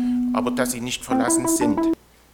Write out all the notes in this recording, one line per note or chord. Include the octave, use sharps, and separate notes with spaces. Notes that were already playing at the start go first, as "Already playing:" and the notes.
Already playing: B3
C4
E4
E4
D4
E4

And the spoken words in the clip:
aber dass sie nicht verlassen sind.